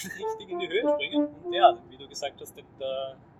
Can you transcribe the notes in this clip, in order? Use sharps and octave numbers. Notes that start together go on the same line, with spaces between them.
A4
F4
D4
D4
F4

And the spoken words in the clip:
richtig in die Höhe springen. Und ja, wie du gesagt hast, der